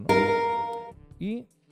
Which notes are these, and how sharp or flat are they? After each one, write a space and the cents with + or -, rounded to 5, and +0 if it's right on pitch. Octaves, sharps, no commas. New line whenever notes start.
A#4 +0 F5 +0